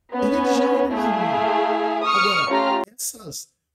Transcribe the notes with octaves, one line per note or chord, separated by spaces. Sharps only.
B3 C#4 B4
A3 E4 G#4 E5 F5
C#6 D#6 F6 C#7
A3 C#4 F4 G4 A#5 F6